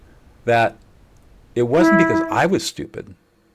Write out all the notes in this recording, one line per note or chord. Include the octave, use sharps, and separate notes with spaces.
E4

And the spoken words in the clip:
that it wasn't because I was stupid.